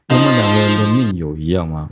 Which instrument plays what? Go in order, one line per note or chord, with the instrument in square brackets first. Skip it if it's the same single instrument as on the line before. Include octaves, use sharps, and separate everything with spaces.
[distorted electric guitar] F3 [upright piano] D#4
[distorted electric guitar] F3